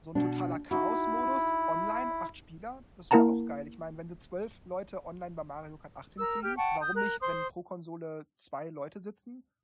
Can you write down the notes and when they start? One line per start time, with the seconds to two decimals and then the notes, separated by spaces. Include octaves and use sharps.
0.15 B2 D4
0.71 D#4 E4 F#4
3.11 A#3 E4 A#4 F#5 A5 A#5
6.19 A#4 E6
6.43 G4 G5 F6
6.57 F#5 G5 A5 C#6
6.81 D#6 G6
6.95 A#4 F#6
7.21 C5 C6 D#6